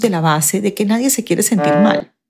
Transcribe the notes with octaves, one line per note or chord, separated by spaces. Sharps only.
D3